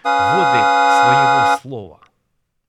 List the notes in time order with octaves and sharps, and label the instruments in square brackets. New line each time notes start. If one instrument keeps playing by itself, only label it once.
[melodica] C#4 B4 F5 D#6